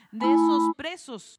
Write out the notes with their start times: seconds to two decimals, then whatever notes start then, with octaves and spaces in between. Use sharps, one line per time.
0.20 A3 E4 G#5 B5